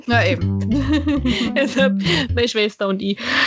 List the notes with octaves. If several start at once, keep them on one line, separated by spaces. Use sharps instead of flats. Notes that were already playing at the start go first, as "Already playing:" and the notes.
G#2
G2
G#1
E2
C#2
G#3
B3
G3
E3
F2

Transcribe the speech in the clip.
Na eben. Deshalb meine Schwester und ich.